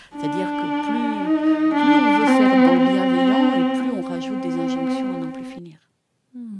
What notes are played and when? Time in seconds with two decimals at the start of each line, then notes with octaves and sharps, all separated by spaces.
0.16 D4
1.23 D#4
1.74 D4
2.28 C4
2.80 C4
3.87 C4